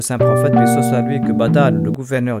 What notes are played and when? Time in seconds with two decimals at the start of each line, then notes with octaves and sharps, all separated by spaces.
0.20 B2 G4 D5
0.53 A#3 F#5
1.23 A3 D4
1.48 E3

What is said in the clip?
saint prophète, paix soit que Badan, le gouverneur